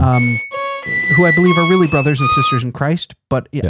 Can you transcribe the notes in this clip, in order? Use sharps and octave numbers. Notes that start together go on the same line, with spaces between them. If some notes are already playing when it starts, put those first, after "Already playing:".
C#7
C#5
B6
C#6
E7
D#6